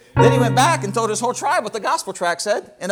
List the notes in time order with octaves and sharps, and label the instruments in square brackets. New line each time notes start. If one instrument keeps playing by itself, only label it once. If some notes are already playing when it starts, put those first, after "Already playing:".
[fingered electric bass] C3 [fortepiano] C#4 A#4